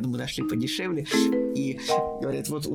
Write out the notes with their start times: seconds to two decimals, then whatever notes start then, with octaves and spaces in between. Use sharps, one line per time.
0.41 D#4
1.11 A3 C4 E4 G#4 A4
1.32 B4
1.88 A#4 D#5 F#5 G5 C6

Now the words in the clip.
но мы нашли подешевле и говорят, вот у